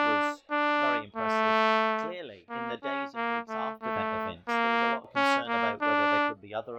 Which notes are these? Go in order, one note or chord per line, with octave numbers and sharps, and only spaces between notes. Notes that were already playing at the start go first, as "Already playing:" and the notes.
Already playing: D4
D4
A3
A#3
C#4
A#3
A3
A3
A#3
C#4
A#3
D4